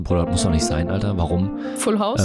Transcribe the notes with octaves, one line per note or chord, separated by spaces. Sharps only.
C4
A#3
A3
A#3
F4
C4
A3
C4
D4
A#3
C4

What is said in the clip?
Bruder, das muss doch nicht sein, Alter, warum? Full House?